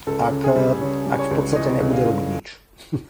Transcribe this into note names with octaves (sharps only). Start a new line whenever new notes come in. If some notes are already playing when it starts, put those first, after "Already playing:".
C#2 A4
C#3
G#4
G3
C#3 C#5
G3
C#5
C#2
E3 D#5
C#2
F5
C#2